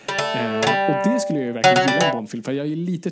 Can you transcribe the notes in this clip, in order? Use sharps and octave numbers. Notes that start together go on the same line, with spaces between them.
G3
A3
F#3
G3
F#3
F#3
G3
E3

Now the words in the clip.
Eh, och det skulle jag ju verkligen gilla i en Bondfilm för jag är lite